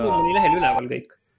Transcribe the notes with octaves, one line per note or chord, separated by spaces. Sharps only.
A#5
A5
G5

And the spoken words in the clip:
Blue lehel üleval kõik